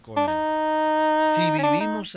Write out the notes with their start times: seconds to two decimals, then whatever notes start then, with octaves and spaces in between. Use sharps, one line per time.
0.17 D4
0.27 D#4
1.58 C#4
1.63 D4
1.80 D#4